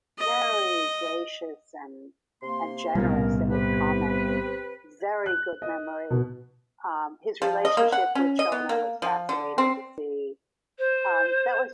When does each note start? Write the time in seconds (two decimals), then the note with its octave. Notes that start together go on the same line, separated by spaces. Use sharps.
0.18 D#5
2.43 C3 A#3 C6
2.95 B1 A2 C3 G3 A#3 B3 C#4 A#4
3.50 C4 G4 B4
5.26 F#6
5.62 D#5
6.10 B2
7.42 F3
7.65 D#5
7.77 A#3
7.92 F#5
8.15 C#4
8.39 D#5
8.52 B3
8.69 A#3
9.02 F3
9.29 D3
9.58 C4
10.78 C5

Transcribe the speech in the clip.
very gracious and, and generous in his comments. Very good memory. Um, his relationship with Chona was fascinating to see. Um, that was